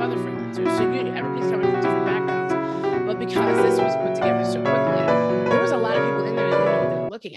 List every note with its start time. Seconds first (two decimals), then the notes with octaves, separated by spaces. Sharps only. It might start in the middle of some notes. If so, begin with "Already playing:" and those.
Already playing: B2 E4 G4
0.13 F#3
0.35 A#2
0.56 F#3
0.65 E4
0.77 B2 F#4
1.00 F#3
1.20 C#3
1.41 F#3
1.63 B2 G4
1.74 F#4
1.84 F#3 E4 G4
2.06 C#3 F#4
2.28 F#3 F#4
2.50 C#3 E4
2.72 F#3
2.84 G4
2.93 B2 F#4
3.14 F#3
3.36 A#2 E4 G4
3.47 F#4 A#4
3.58 F#3 G4 B4
3.79 C#3 E5 G5
4.00 F#3
4.21 A#2 D5 F#5
4.44 F#3
4.65 C#3 C#5 E5
4.87 E3
5.00 E5
5.08 A#2 B4 D5
5.29 F#3
5.46 B4
5.51 B2 A#4 C#5
5.73 F#3
5.89 D5
5.94 C#3 A#4 C#5
6.16 F#3
6.37 C#3 A#4 C#5
6.51 B4 D5
6.59 E3
6.66 C#5 E5
6.80 B2